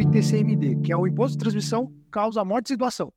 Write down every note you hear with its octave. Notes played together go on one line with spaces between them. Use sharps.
D3 F3 A3